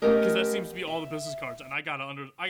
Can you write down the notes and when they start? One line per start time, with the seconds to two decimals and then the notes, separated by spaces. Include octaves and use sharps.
0.02 A3 B3 C#4 G4 A#4 D#5
0.87 E5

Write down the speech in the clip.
because that seems to be all the business cards and I got to under I